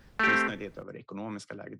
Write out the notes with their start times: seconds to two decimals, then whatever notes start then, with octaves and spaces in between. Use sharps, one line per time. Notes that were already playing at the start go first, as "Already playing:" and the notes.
0.19 A3
0.23 G4
0.27 C4